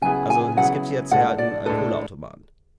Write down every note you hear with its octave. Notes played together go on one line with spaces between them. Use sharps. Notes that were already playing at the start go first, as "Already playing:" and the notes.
C#3 F#3 B3 E4 G#4 G#5
G#5
C#3 F#3 B3 E4 G#4 F#5
A2 G#3 D4 A4 F#5
D5
A2 G#3 D4 A4 B4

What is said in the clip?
Also es gibt hier jetzt ja halt einen äh, Kohleautomaten.